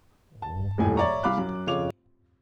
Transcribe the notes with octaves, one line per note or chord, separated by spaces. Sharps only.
A5
D#1 D#2 A2 D#4 G#5
C#5 D5 E5 A#5 C#6
C2 F5 B5 D6 F#6
F#2
F2 C#3 F4 C#5 D6 F7